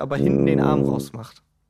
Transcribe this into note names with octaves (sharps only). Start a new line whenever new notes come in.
C#2